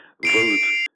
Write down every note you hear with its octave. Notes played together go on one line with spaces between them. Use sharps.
C7 D7 F7